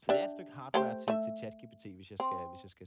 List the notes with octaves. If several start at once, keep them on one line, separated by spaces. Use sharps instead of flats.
D4 G4 E5
A3 G4 C5
A3 E5
C4